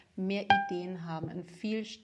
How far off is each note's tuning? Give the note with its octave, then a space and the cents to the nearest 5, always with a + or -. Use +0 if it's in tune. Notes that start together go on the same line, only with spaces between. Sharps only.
G5 +25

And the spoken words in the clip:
mehr Ideen haben, ein viel